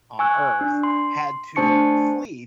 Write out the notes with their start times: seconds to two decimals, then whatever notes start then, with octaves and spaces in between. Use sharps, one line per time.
0.19 G#5 C#6 E6 F#6
0.61 D4
0.83 C6
1.56 A3 D4 C5 A5 C#6 C#7